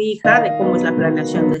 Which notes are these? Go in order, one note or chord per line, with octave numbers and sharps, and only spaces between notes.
D#3 D#5 F5
F#3 B3 D#4
D#3
F#3 B3 D#4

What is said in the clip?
hija, de cómo es la planeación de